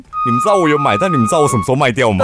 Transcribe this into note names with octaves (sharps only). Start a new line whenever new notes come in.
D#6
C#6
D#6
D#6
C#6